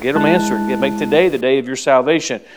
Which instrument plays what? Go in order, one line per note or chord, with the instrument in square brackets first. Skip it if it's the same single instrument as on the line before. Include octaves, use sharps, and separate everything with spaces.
[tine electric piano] G#3 E4 A5 F#6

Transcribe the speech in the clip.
Get them answered. Get, make today the day of your salvation.